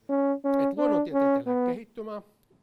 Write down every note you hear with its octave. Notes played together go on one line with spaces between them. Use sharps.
C#4
C#4
D4
C#4
B3